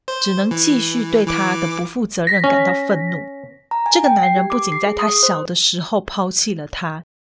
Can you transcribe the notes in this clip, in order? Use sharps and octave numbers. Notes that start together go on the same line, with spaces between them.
C5
E3
E3 D6
A#6 B6
C#4
A#5
G#5
G5
C7
G4
D6
C7
G#4
D#6
C5